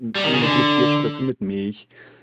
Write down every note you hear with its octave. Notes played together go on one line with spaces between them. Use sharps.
G3
D#3
C#3
D3